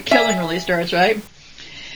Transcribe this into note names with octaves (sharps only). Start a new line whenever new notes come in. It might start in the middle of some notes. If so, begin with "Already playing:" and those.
E5 G#5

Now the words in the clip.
killing really starts, right?